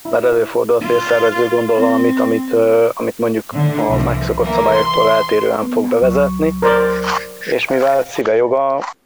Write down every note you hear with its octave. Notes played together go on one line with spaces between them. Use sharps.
E4
F4
C4
A2 D3
C2 E3 F3
E3 A#3
C6
B3
C#2 F#3 C#6
A#4 C5 D5
F5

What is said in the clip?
Mert előfordul, hogy a szervező gondol valamit, amit, amit mondjuk a megszokott szabályoktól eltérően fog bevezetni, és mivel szíve joga